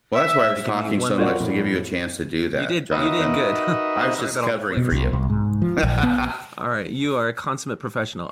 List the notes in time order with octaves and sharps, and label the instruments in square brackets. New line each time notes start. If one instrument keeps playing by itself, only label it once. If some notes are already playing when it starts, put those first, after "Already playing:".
[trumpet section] E5
[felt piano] F4 F#4 A#4 C#5 D5 F#5
F2 A2
[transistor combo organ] D#4 F#4 A#4 B4 D#5 E5
[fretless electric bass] B2
C2
C2
G#2
F3
A#1
B3